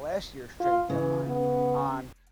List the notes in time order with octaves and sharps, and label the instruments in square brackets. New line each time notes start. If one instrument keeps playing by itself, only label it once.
[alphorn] F4
[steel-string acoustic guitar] C#3 [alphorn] E3
[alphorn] B3